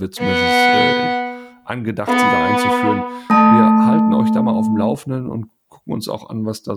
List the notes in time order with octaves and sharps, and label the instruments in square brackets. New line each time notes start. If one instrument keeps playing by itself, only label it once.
[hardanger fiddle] B3 F#5
[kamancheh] B3
[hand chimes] A3 A5